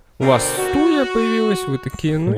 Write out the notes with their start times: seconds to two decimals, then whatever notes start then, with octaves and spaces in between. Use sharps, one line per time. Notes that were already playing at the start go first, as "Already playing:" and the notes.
0.21 B2 D3 C4 A#4 D5 G5
0.57 F#4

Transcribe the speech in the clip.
У вас студия появилась, вы такие, ну...